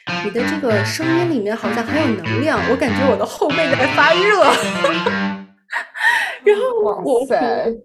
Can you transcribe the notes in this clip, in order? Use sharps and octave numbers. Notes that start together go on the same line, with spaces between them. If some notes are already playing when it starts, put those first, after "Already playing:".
F3
G2
A2
C3
A#2
G2
A2
A2
F2
G2
E3
A#2
C3
D3
E3
F3
G3
G3
F3
E3
F3
G2